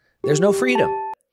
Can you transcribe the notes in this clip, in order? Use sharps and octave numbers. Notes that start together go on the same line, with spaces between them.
G4
G4
A5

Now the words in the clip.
there's no freedom